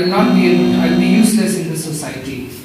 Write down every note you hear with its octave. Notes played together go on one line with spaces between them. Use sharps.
F#3 B3